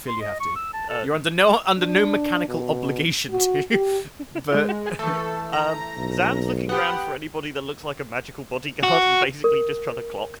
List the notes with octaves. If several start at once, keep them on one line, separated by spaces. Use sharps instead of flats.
C6
D#5
C#6
E6
A5
A4
D4
B2
F#4
G4
G#3
E3 A3 A4
A#5
B1
B3 G4 F#5
F#4
A#4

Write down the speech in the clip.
feel you have to. Uh, you're under no under no mechanical obligation to. but Um, Zam's looking around for anybody that looks like a magical bodyguard and basically just trying to clock